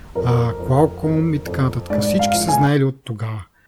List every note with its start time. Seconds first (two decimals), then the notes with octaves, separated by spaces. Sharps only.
0.15 F2 A#4
0.59 F2
1.03 F2
1.46 F2
1.90 G#2 D5
2.19 F5
2.34 F3
2.48 G#5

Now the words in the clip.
а, Qualcomm и така нататък. Всички са знаели от тогава.